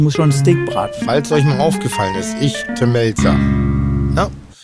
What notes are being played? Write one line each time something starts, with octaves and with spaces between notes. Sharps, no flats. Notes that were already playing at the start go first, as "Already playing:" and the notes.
G#4
C#3
F4
D5
A#3
G#5
G3
G#4
A#5
A3
D5
A#3
C#2 G2 A#2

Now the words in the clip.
musst schon ein Steak braten. Falls euch mal aufgefallen ist, ich, Tim Melzer, na,